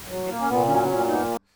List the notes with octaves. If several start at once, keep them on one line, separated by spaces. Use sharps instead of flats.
F#3
A#3
C#4
A#2 B3
F#3 C#4
B3
A#2 C#4
A#3 B3 D#4